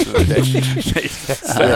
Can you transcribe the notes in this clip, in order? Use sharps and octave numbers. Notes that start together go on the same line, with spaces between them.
F2
D3
C3